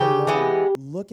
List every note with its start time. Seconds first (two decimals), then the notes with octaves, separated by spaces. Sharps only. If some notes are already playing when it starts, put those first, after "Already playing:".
Already playing: C#3 G4
0.27 E3 G#3 B3